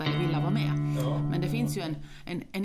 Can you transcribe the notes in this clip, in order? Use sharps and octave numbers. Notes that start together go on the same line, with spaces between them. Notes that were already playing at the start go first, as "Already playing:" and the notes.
D2 D3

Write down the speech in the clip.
eller vilja vara med. Ja, Men det ja. finns ju en, en, en